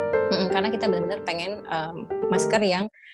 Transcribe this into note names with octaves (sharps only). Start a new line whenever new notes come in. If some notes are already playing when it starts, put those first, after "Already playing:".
Already playing: G2 D#3 A#4 D5
A4 C5
G4
A4
G4
A4
D#3 A3 D#4 G4 A#4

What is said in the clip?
karena kita benar-benar pengen um, masker yang